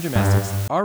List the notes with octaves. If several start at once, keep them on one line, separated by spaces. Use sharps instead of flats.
G2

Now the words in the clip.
gymnastics our